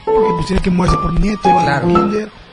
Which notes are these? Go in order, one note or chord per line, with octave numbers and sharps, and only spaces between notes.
A4
B5
D6
G#5
F3
E6